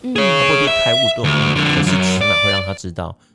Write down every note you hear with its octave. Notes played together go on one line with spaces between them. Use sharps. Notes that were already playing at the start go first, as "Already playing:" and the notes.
G#4 C#5
E5
D2
F2 D3
F#2
D5